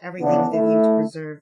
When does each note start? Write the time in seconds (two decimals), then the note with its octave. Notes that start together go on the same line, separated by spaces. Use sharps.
0.21 C#3 E3 B3 D4
0.52 A3 E4